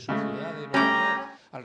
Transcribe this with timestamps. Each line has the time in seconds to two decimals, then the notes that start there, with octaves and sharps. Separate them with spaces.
0.09 C#3 G#3 A3
0.74 G3 A3 C#4 G5 A#5 D6